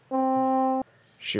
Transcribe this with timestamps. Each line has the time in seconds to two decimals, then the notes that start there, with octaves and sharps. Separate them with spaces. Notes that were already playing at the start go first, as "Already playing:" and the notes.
0.12 C4